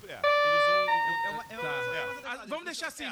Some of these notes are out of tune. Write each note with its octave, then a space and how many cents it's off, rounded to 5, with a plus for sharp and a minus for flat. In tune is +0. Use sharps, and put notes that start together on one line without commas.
D5 -5
A#5 -20
B4 -5